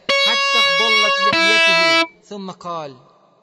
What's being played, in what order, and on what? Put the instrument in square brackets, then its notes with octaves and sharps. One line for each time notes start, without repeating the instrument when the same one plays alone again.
[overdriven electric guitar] C#5
E4